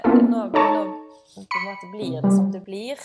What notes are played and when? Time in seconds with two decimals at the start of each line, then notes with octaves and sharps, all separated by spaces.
0.04 A#3 B3 C#4 E4 F4 A4
0.54 D#4 A4 C#5 A5 A#5 C#6
1.51 B5 C#7
2.02 C3
2.24 G3